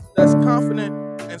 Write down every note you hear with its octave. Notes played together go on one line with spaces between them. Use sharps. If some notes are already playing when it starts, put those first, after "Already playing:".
D3 A3 D4